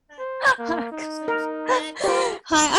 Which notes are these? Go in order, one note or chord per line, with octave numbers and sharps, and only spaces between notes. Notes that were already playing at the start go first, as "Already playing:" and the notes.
C5
A#3
D#4
A#4
F4 G4 A#4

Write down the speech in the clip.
はい。次。はい。